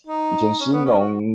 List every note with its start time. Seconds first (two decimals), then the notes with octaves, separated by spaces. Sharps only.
0.07 D#4
0.60 C#4
0.73 B3
0.86 C#4
0.99 F#4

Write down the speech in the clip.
以前新农